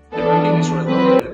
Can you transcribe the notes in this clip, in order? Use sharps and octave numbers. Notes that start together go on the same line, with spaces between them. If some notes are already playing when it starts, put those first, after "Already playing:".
E3 B3 D4 A4
F#3 C4 B4